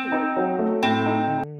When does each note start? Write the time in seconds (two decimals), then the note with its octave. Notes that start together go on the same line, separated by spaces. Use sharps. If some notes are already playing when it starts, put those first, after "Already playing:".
Already playing: C4
0.12 D#4
0.36 F#3
0.59 A3
0.83 A2 C4
1.06 D#4